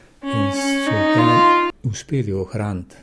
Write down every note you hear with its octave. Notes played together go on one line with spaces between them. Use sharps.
C#4
C#4
D#4
F4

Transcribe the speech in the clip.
In so ga uspeli ohraniti.